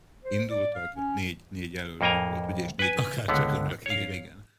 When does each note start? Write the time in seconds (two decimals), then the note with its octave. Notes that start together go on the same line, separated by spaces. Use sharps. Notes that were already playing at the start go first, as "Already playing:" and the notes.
0.25 C5
0.51 D5
0.75 F5
0.95 C#4
2.01 F2 A2 A#3 G5 G#5 A#5
2.79 B4 G#5
3.28 C#2 D3 B3
3.86 C#5 F5